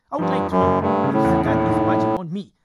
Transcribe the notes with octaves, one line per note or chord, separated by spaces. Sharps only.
G2 F3
F2
F#2
F#1
G2 A3
C#3
A2
E2
A#1 A2
G#2
A#1